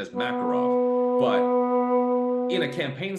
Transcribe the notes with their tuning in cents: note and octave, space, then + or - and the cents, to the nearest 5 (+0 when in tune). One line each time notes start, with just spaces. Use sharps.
B3 +5